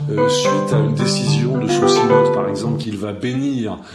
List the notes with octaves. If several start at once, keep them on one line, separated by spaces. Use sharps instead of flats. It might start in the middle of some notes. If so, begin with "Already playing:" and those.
Already playing: D3
B3 B4
G3 C5
D3
G3
D3
B3
F4
B3 G4
A4
D3 B4
A3
D3